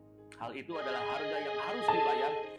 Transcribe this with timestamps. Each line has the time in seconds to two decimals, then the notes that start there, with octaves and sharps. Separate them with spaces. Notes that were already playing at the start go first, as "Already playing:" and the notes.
0.67 G#4 D#5 G#5
1.88 A4 A5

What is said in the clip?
hal itu adalah harga yang harus dibayar